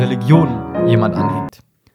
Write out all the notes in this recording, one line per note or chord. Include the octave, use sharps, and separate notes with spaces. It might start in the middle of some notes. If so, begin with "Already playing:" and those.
Already playing: B2 G3
E2 C#3 F#3 D5
A#2 F3 G#3 D#5
F#2 D3 F#3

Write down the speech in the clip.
Religion jemand anhängt.